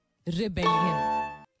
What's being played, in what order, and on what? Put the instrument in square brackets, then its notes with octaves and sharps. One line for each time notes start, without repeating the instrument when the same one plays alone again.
[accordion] D2 A5 [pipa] A4 C#6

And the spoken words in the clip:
रिबेलियन